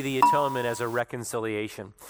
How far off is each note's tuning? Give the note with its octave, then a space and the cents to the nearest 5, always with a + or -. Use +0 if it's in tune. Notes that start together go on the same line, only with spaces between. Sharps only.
B5 -35